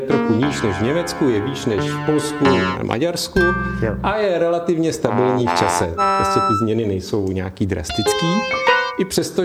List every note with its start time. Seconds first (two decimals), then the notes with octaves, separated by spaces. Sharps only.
0.11 A#3
0.42 C#2
1.78 D3
2.45 F#2
3.36 B1 F3 G3 C5 D6
5.07 G#2
5.46 F2 A5
5.99 G3 E6
7.90 F5
8.06 G#4 C5
8.51 D6 C#7
8.67 B4 A#5